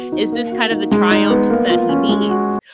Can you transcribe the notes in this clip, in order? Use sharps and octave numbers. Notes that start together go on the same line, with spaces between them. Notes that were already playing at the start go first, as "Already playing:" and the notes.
Already playing: B3 F#4
D#4
A#3
F#4
D#4
G#3
D#4
B3
A#3
F4
C#4
G#3
F#4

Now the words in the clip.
Is this kind of the triumph that he needs?